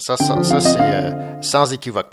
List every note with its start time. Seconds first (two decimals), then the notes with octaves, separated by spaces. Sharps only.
0.20 D3 G5
0.35 F3
0.50 C4 F5
0.64 C4 D#5
0.79 D3 F5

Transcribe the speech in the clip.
Ça, ça, c'est euh, sans équivoque.